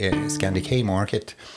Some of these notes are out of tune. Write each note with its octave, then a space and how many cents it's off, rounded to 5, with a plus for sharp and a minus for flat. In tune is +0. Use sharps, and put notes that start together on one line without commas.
D3 +0 D4 +30